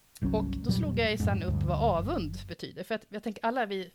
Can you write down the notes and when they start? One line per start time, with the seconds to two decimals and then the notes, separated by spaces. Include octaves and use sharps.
0.22 G1 C2 F#3 C#4
0.69 E1 A#2 F#3 G3
1.20 F2 G#2
1.48 D2 G2
1.87 F#1